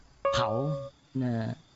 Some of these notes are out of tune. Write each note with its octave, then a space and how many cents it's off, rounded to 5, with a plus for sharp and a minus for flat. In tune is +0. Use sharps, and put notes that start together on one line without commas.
C#5 +0 D6 +40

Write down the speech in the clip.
เผานะ